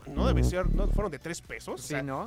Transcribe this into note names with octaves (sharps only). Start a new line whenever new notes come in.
B1
D1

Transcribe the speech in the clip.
no debe ser, no fueron de tres pesos, o Sí, sea, ¿no?